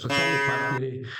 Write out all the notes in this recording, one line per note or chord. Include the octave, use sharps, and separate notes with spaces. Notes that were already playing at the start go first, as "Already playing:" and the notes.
C#3